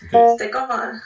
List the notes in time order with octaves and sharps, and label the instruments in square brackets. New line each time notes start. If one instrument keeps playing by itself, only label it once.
[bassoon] A#3